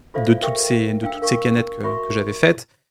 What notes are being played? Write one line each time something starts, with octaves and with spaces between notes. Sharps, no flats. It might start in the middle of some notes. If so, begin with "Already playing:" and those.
F4 A4 C5 D5 E5 F5
G4 A#4 B4 E5 F5 G5
D4 F5 G5 E6
A#4 F5 C#6
F#4 A#4 E5 B5 C#6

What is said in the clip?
de, toutes, ces, de toutes ces canettes que, que j'avais faites.